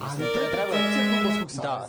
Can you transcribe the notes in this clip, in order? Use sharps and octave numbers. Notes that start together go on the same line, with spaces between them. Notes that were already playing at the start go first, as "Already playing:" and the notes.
A#4 D5
G#3 E5